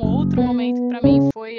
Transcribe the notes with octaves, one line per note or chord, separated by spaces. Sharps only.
F#1
B3
C#3 C#4